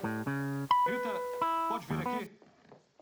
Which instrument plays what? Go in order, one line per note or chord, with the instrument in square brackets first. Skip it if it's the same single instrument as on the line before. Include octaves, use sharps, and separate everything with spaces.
[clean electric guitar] A2
C#3
B5
B4
E4
D#2
B3